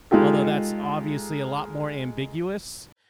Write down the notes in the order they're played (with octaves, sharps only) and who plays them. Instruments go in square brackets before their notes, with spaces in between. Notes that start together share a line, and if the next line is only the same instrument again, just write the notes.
[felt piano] G#3 D#4 F4 G4 A4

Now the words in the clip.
although Yeah. that's obviously a lot more ambiguous.